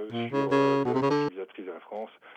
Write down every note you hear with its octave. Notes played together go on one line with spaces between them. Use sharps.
A#2
C#3
C#3
B2
C3
C#3
D3